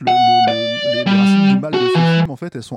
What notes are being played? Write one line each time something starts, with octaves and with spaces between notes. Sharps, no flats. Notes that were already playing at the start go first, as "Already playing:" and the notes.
F#5
D5
G3
F#4
E3